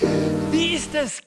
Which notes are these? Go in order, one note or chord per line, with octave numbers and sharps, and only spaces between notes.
G2 D#3 G3 A#3